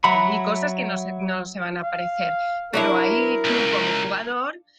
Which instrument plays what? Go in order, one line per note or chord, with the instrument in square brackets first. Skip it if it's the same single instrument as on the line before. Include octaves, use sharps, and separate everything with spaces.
[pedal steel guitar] F#3 E5 F#5 A#5 B5
[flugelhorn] F5
[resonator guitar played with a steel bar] F#3 D4 E4 [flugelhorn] A#4
[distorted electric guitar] C#2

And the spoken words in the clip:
mil cosas que no se, no se van a aparecer, pero ahí tú como jugador,